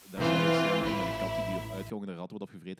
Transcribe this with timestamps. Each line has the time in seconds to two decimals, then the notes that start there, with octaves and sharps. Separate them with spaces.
0.16 E3 C4 F4
0.84 A1 E4